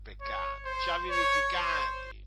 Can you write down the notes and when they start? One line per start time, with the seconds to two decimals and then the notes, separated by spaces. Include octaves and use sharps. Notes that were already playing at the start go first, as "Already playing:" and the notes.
0.21 C#5
0.65 C5
1.10 C#5
1.54 C5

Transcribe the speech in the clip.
peccato, ci ha vivificati,